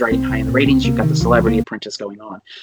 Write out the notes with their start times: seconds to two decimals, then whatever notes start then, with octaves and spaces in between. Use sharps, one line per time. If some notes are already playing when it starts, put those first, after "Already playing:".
0.11 C2 C4
0.30 C2
0.48 A#2
0.66 C#2 C4
0.84 C3 A#3
1.03 C3 D#3
1.20 C#2 F3
1.39 C#2
1.48 A#3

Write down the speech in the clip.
riding high in the ratings. You've got the Celebrity Apprentice going on.